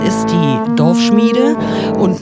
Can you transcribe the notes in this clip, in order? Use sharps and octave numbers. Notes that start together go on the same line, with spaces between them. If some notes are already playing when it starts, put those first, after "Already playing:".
Already playing: A1 A2 A3
A#3
A1 G2 D#3 A3
A3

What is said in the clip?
ist die Dorfschmiede und